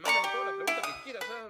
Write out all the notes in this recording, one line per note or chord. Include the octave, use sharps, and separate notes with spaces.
D5 A#5 B5 C#6
G4
E4
D#6
B4